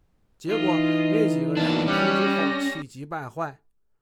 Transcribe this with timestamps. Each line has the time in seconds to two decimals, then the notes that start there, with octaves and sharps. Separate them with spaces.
0.49 E3 D#4 F4 D#5
1.57 A#3 B3 D4 A6
1.88 G3 C#4 F#5
2.25 A#6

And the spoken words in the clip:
结果那几个人一听之后，气急败坏